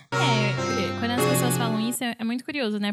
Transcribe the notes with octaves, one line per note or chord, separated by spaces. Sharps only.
C3 F#3 A#4 C6
G2 C4 F4 D5
C3 F3 D4 F#4 G#4